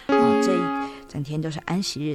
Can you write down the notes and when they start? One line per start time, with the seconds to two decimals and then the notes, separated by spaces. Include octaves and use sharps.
0.09 C#4 G#4